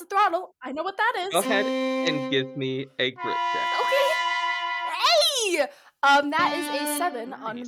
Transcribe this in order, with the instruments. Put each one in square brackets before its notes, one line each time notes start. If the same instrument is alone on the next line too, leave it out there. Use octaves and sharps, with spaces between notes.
[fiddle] C4
[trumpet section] F4 B5
[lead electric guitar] D4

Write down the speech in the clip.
a throttle. I know what that is. Go ahead and give me a grit check. Okay. Hey! Um, that is a seven on